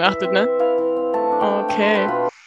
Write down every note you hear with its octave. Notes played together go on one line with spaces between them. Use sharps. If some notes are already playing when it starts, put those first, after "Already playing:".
E3 E5
C4
C4
E3 F5
E3
C4
A3 A5
D4
G5
D4
A3 G5
A3 C5
B4
B2 F4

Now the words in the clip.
achtet, ne? Okay.